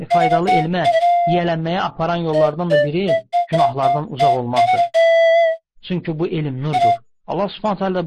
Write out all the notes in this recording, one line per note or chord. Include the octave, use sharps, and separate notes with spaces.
F5
F#5
F5
F#5
F5
E5
F5
D#5
D5
E5
F5
E5
F5
F5
F5
F5
F#5
F5
E5
F#5
F5